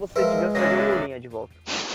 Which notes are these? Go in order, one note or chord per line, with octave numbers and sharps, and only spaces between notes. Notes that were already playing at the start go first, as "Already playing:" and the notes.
F3 G#3 A#4 B4 E5
F#2 C#3 E3 B3 D4 G#4 A#6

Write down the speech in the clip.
vocês deviam trazer o Lulinha de volta.